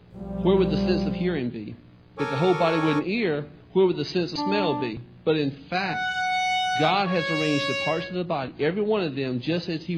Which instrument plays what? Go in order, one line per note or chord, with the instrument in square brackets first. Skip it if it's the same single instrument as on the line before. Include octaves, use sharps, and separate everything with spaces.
[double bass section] B1 F3 G3
[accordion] A4 A#4 C#5 G#5 C#6 D6
[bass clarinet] D4
[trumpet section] F#5
C#5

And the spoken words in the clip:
where would the sense of hearing be? If the whole body were an ear, where would the sense of smell be? But in fact, God has arranged the parts of the body, every one of them, just as He